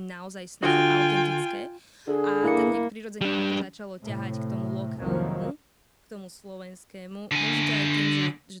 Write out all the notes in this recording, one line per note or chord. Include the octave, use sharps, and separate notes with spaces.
D3 F4 F#4 D#5 G5 G#5
D3 G#4
A#3 E4 C#7
G3 D4
A2 C3
C2 F2 D#3 F3 F#3 A#3
D3 G#5